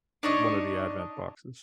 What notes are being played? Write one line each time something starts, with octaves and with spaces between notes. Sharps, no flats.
D4 D#4 C#5 D#5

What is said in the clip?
uh, one of the Advent boxes.